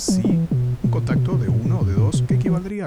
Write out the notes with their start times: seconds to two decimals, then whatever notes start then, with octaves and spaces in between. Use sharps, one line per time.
0.08 F#3
0.25 F#3
0.30 E3
0.51 B2
0.84 A#2
1.11 C#3
1.16 B2
1.32 B2
1.48 A#2
1.65 A#2
1.81 F#2
1.97 G#2
2.14 B2
2.30 B2
2.46 E3